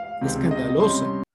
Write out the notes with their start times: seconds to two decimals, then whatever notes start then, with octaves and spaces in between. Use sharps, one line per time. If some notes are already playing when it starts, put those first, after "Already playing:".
Already playing: F5
0.21 C#2 C3 D#3 G#3 C4
0.51 D#5
0.80 C3 G3 C#4 C6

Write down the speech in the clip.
escandalosa,